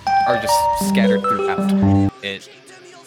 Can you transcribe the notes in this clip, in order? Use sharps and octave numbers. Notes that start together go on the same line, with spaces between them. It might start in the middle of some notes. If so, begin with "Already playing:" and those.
G5
D5
A#5
G3
B4
E6
G4
G3
G2